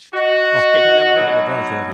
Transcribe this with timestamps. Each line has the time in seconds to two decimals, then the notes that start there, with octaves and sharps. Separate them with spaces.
0.14 F#4 D#5
1.16 B2 F#3 D#4